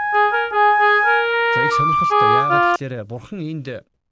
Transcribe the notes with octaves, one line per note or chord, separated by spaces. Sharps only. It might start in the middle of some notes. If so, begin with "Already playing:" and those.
Already playing: G#5
G#4
A#4
G#4 G#5
G#4
A#4
A#5
D6
G#4 D6
F4